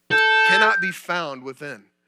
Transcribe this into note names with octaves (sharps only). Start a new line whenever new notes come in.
A4 G6